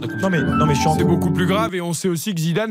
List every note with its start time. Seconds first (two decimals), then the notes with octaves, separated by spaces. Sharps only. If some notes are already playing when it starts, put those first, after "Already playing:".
Already playing: G2 E3 G3
0.09 G6
0.23 G6
0.37 F#1 E2 C#3 G3 B3 F#6
0.52 E6
0.66 A5
0.80 G5
0.95 G1 F#2 C#3 F#3 A4
1.54 E3